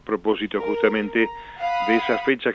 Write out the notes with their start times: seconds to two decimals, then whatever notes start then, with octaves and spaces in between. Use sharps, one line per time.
0.58 A#4
1.16 A#5
1.58 F5 F#5 B5 D#6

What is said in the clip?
propósito justamente de esas fechas